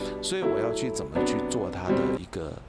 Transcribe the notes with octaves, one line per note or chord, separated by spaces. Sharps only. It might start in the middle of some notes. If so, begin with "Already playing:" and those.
Already playing: B2 G3 B3 D4
F#3 A3 E4
C3 F#3 B3 D4
B2 G3 C4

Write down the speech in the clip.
所以我要去怎么去做它的一个